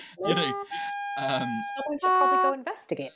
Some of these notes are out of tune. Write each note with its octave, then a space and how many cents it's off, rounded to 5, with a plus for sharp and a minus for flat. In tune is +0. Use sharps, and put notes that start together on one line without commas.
G4 +40
G#5 -45
F#4 +5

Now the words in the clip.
You know, um, someone should probably go investigate